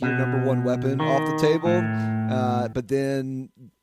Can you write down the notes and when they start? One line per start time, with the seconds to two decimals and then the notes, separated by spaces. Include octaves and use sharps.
0.02 B2
1.00 D#3
1.65 A2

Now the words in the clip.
your number one weapon off the table, uh, but then